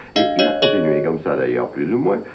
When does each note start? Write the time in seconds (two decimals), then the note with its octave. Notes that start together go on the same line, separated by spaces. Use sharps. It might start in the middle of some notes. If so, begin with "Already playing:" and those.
0.16 D4 D#5 F5
0.39 D4 C#5 D#5
0.62 G#4 C#5 D#5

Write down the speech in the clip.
Et il a continué comme ça d'ailleurs, plus ou moins.